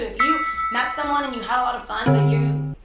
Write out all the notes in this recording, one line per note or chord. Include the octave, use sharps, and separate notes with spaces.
E6 B6 C#7
D3 C4